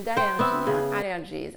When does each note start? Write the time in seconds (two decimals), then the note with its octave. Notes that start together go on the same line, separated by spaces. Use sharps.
0.17 C5 G5
0.39 B3 C4 E5
0.67 C#3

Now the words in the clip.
d'allergies, hein, allergies.